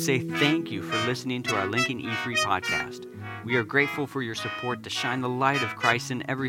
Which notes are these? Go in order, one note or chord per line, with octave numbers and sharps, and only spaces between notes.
B3 E4
A#3 D#4 F#4 D#5
B3 F#4 E5
E5
A#3 D#4 F#4
D#5
B3 F#4 A#4
A#3 C#4 F#4
A#4
A#3 E4 G#4
G#3 B3 F#4 D#5
A#3 D#4 F#4
B3 E4 D#5
B4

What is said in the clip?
say thank you for listening to our Lincoln E Free podcast. We are grateful for your support to shine the light of Christ in every